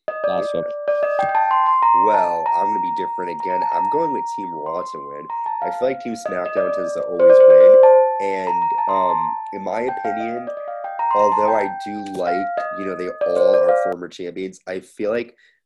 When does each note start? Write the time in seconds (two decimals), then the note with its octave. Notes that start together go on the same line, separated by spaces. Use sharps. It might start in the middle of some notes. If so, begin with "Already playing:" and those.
0.08 D#5
0.24 D5
0.88 D5
1.03 D#5
1.19 G5
1.29 G5
1.35 A5
1.51 C6
1.66 C6
1.83 A#5
2.14 A5
2.46 A#5
3.40 A#5
3.50 A#5
3.62 A5
3.72 A#5
4.04 A#5
4.66 C6
5.30 A#5
5.46 A5
5.62 F5
6.26 D#5
6.46 D#5
6.57 D5
7.20 C5
7.30 D5
7.40 C5
7.50 D5
7.61 C5
7.83 A5
8.47 A#5
8.62 A#5
8.78 A5
8.89 C6
8.94 A#5
9.10 A5
9.73 A5
9.88 G5
10.05 F5
10.20 D#5
10.37 D#5
10.47 D5
10.57 D#5
10.68 F5
10.84 G5
10.99 A#5
11.11 C6
11.20 A#5
11.32 A5
11.48 G5
12.27 F5
12.57 D#5
13.21 D5
13.37 C5
13.54 D5
13.69 F5